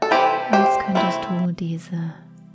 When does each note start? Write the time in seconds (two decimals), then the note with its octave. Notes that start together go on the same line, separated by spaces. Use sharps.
0.02 A4
0.11 E3 C4 E4 G4 C5
0.53 G4 C5
0.95 A3 C4 E4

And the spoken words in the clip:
als könntest du diese